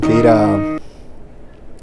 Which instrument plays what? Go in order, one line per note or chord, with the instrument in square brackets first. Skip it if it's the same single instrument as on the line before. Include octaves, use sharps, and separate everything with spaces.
[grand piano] D#3 D#4